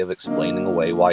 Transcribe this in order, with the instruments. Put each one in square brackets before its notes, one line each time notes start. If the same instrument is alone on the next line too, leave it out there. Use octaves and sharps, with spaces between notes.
[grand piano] D3 F#3 A#3 D#4